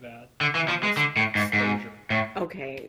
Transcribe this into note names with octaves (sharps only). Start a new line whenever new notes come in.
D3
E3
F3
G#3
D3
A2
G#2
G#2
A2